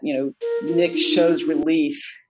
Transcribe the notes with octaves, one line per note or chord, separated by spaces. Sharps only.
A#4
F4
D#4
F4
D#4
F4
D#4